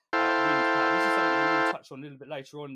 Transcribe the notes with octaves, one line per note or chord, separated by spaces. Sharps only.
E4 A4 C5 F5 G5